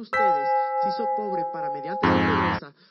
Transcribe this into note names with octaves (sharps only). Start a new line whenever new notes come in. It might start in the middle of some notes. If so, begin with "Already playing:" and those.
C5 G#5 E6 G6 B6
F2 G#2